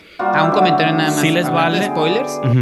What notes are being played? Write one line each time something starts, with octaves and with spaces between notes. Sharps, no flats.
G3 A#3 F4 F#4
E5 G5
D3 F#3 A3
B3
G#4 G5
D5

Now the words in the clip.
ah, un comentario nada más. Sí les Hablando vale. spoilers,